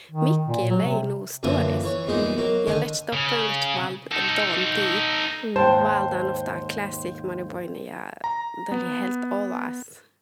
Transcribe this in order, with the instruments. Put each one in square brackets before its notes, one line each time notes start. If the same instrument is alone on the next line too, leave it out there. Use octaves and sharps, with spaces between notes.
[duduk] D#3
A#2
F#3
C3
[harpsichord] F#2 A#2 D3 E3 A#3 D#6
E3 C#5
E2 A#2 G#3 D#4 C6 D#6
F#3 A#3 A#4
D3 D#3 D4 G#5
[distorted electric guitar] C#3
D#4 A4
[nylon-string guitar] D#2 G#2 A5 [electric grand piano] C5 G5
[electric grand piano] A#5
B3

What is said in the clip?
mikki ei nu stories. Mm. Ja lätt stoppen lätt vald don di. Mm. Valdan ofta classic mariboine ja tämä oli helt ovas.